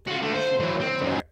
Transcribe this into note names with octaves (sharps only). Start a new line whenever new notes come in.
F4 F#4
D3 A3
C5
E3 F#3
C4
F#2 D#3